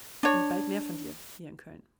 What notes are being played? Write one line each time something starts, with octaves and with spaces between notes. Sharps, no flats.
D4 C#5